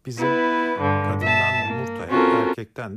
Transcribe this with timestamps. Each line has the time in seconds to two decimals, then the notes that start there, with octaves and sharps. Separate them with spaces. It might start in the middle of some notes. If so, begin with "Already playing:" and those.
0.16 B3 E4 B4
0.79 G2 D3
1.21 E5 A5
1.65 A#3
2.08 C4 C#4 F4 F#4 A4 A#4